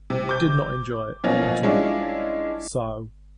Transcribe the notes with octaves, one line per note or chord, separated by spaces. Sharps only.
C3
D6 G6
B2 F3 F#3 A#3 C#4
G#3 C#4 D4 E4 F4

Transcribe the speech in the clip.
did not enjoy it at all. So